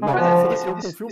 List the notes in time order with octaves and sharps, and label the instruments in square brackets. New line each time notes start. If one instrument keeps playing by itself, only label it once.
[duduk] G#3
C#3
F#4
F3